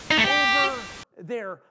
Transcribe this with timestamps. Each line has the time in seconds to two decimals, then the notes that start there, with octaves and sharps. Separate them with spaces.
0.11 D#4
0.18 A3
0.24 G4